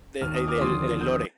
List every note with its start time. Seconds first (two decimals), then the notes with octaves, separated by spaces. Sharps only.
0.21 D#2 F6
0.35 D#6
0.48 D6 F6
0.61 D3 F3 C6 D#6
1.01 D#6 G6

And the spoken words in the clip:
de- eh, El- el- del lore.